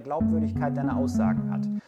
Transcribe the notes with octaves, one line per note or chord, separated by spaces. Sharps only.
F#2 A3
C#3 B3
C#4
F#2 B3
A3
C#3
G#3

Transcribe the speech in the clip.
Glaubwürdigkeit deiner Aussagen hat.